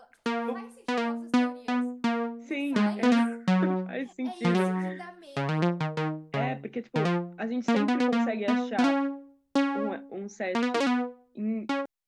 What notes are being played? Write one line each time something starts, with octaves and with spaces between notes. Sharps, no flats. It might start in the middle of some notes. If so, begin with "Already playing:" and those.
A#3
B3
A#3
B3
B3
A#3
G#3
B3
A#3
F#3
F3
F#3
C#3
D#3
F3
D#3
D#3
C#3
D#3
F3
A#3
G#3
B3
B3
A#3
B3
B3
C#4
C#4
A#3
B3
A#3
C#4
B3
C#4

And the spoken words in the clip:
Tipo, o- faz sentido nossas teorias. Sim, faz? faz É sentido. isso que dá medo. É, porque, tipo, a gente sempre consegue achar um, um set em